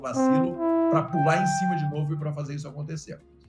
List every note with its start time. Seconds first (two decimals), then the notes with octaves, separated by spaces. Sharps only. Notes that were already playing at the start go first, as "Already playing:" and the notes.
0.15 C4
0.57 E4
1.11 G5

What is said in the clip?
vacilo para pular em cima de novo e para fazer isso acontecer.